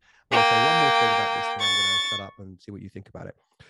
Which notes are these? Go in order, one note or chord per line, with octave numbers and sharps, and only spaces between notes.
A#3 G5
C#6 A6